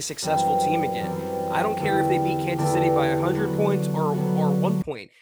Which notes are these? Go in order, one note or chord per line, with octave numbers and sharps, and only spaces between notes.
F#2 E3 G3 C4
F#2 E3 G3 C4
E2 D3 A3 E4 G4
E2 D3 A3 E4 G4
D3 F#3 B3 F#4
D3 F#3 B3 F#4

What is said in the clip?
successful team again. I don't care if they beat Kansas City by 100 points or or 1 point.